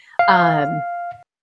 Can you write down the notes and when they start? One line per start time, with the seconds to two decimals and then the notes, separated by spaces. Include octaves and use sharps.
0.19 F5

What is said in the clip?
Um,